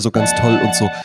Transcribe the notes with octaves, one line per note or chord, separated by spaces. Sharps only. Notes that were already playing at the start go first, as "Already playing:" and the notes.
F3 A#3 D5 D#5 F#5 A5